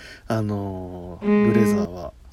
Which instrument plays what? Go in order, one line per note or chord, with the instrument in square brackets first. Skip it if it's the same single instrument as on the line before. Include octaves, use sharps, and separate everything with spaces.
[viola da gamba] G#3